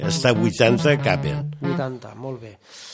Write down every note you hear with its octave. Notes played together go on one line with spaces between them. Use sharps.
E3
F3
G3
E3
D3
C#3
D3
C#3
D3
F3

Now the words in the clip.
Està 80 caben. 80, molt bé.